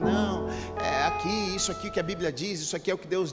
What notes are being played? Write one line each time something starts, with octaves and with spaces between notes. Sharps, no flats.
F1 A3 F#4
G#4 G#5
E5